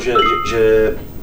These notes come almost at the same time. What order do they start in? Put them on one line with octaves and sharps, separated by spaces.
E6 F#7 C7 D#6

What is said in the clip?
že, že, že